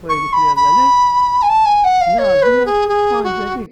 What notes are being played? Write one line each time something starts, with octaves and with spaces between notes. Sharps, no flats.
C#6
B5
B5
G#5
A5
G#5
F#5
F5
C#5
B4
G#4
G#4
F#4